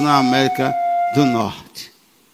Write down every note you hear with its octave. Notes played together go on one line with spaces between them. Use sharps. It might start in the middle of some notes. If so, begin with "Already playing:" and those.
Already playing: F#5
F#5
F5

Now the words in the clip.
na América do Norte.